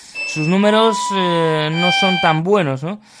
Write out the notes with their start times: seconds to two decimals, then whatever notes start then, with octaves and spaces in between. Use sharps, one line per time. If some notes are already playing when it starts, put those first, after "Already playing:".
0.16 E7
0.61 B5
1.75 G5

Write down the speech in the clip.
sus números eh, no son tan buenos, ¿no?